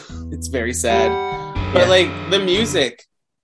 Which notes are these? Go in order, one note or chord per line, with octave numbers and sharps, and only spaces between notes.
E2
G3 F#5
D#3
F#2 D#3 D4 G#4
F2 C#3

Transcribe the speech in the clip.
it's very sad, but Yeah. like the music,